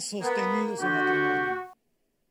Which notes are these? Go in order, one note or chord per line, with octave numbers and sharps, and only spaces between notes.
A#3 B3
D2 F#4 G4